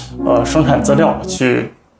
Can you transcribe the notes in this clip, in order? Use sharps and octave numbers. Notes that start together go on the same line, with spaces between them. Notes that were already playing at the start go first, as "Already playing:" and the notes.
Already playing: B1
B2
C#4 F4
B1
C#3 C#4 F4
D2 B3 D4
D2 G#3 B3
C#3 G#3
C#2
F#3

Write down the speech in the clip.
呃生产资料去